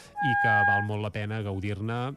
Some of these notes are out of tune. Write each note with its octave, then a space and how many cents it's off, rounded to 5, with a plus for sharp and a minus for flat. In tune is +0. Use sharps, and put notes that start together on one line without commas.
G#5 -40